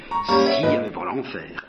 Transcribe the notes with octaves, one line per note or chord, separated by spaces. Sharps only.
A#5 C#6
G3 A#3 C#4 A#5 C#6
C#5 E5
A#2 B4 D#5